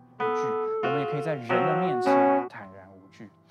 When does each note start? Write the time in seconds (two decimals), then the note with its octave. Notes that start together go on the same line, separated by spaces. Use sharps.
0.20 B3 A4
0.83 F4 F#4
1.50 F3 F#3 C4 F#4
2.06 B2 C#4